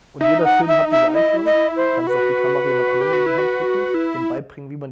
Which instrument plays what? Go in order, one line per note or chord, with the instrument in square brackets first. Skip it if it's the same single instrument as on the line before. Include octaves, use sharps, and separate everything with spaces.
[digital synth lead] D#4 [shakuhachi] E5
[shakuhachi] F#5
E5
E5
[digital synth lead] E4 [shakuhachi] D#5
[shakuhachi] D#5
C5
[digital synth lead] F#4 [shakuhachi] B4
[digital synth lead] G4
F#4
E4
F#4
E4